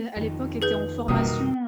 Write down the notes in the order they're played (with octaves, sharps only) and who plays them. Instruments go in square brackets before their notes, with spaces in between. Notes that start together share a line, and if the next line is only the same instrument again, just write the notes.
[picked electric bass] F2 D#3
[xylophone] G#4 B4 G6
[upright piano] C#2 A#3 D#6 [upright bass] B2 G3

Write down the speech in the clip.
à l'époque, était en formation